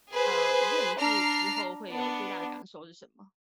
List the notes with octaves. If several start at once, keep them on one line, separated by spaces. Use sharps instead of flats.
G#4 B4 C5
D4 A#5 F6 C7
B3 D4